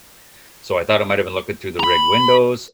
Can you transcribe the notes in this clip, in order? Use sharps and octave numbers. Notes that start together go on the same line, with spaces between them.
A#5 B5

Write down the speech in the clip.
So I thought it might have been looking through the rig windows.